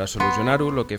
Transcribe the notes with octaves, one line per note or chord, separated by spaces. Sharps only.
B3 C6